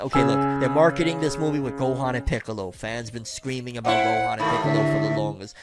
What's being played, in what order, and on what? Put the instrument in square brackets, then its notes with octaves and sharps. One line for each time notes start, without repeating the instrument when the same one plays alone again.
[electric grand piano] C#3 G#5 E6
[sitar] C4 E4 [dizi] F#5
[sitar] D#2 G#2 A3 [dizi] B5
[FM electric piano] D3 D4 E4 [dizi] E5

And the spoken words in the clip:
Okay, look, they're marketing this movie with Gohan and Piccolo. Fans been screaming about Gohan and Piccolo for the longest.